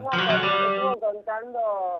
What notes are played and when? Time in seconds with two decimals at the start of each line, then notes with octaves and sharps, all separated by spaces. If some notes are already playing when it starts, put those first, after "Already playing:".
0.13 F3
0.18 F#3
0.30 F#3
0.43 G3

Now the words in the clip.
Estuvo, con- estuvo contando